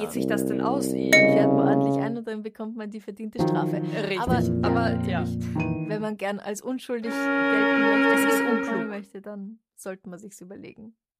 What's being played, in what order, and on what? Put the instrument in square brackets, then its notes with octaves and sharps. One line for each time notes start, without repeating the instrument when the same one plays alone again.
[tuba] C2
[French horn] C#3 [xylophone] D#5 C#7
[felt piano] D#3 F#3 [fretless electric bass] F3
[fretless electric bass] F2 A#2 [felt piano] E3
[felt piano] C4 F4 A#4
D#3 E3 D#7
[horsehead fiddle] C#4 A#4